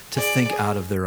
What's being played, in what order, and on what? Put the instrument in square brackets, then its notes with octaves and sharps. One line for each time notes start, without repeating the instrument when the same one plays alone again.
[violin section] G#4 [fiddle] D5
[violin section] G#4